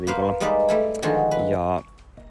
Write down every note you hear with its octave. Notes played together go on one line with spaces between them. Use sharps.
A#3 B4 C5 F5
G3 G#3 A#3 D#4 B4 D5
G3 A3 E4
D3 D#3 F3 G#3 F#4
B4